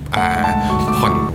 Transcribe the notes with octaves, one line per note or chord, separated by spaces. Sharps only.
A3 F#5
G#2
A5
G#2
F#3 C#6
A3 D6
C#6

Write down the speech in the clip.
อ่าผ่อน